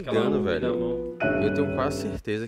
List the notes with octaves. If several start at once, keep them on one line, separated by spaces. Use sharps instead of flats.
G#3 F#4 G#4
F3 B3
D#1 G2 C#5 E5 F#6 D#7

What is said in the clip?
Aquela engano, na velho. Eu tenho quase certeza